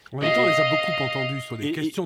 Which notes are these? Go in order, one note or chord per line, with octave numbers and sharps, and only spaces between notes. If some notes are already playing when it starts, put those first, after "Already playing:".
D#5 F5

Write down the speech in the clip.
En même temps, on les a beaucoup entendus sur les questions